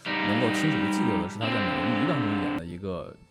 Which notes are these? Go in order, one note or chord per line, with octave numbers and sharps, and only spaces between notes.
G3 D#4
D3 C4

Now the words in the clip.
能够清楚的记得的是他在《美人鱼》当中演的一个